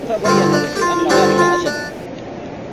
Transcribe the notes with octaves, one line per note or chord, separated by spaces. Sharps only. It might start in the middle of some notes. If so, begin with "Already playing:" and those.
G2 D3 F3 C4 F4
D4
G4
F4
G2 D3 F3 C4 D4 G4
F4
D4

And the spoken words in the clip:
فبين الرسول أن ذلك أشد.